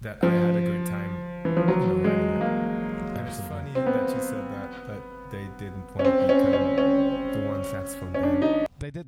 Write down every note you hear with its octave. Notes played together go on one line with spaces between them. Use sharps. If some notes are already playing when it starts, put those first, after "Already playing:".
F3
E3
F3
F#3
G#3
A#3
C4
B3
C#4
C4
C#4
C#4
C#4
C#4
D4
D#4